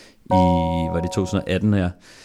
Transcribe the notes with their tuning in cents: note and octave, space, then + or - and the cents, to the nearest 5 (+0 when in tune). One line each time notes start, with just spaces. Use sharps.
C#5 +0 F#5 +0 A#5 +20